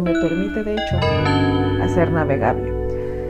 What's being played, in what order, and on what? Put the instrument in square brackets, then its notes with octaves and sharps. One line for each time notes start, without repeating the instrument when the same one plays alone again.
[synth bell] F#6
D#5 G5
A#4 D#5 B5
C#4 A5 G#6 G7